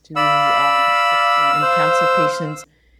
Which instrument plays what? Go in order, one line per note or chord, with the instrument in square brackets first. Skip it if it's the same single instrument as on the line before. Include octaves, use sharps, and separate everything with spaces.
[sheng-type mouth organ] D5 B5 [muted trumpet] F5 [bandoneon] E6
[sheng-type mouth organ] C5